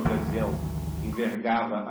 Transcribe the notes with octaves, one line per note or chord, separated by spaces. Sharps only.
G#1 D2 E3 F#3